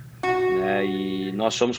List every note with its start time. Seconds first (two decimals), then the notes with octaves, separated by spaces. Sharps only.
0.23 F#4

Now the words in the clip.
Né? E nós somos